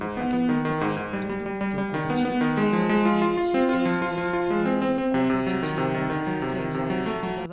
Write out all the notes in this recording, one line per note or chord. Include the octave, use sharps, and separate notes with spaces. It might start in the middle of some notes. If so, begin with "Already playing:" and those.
G#2
B3
B3
D#3
D#3
G#2
G#2
G3
G3
G3
G3
G3
D#3
B3
B3
D#3
G#3
F3
G#3
F4
F4
F4
C4
F4
F3
F4
F3
F4
G#3
C4
C4
C4
C3
C3
F#3
D#3
C3
D#3
D#3
F#3
C3
D#3
C3
F#3
A3
F#3